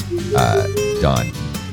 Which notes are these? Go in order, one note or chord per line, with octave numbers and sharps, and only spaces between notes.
F4
G#4
G4
G#4